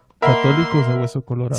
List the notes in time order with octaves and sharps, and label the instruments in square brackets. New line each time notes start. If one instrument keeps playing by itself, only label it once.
[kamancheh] A#3 C6 [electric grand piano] A#4 E5 [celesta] D#5 F#5 B5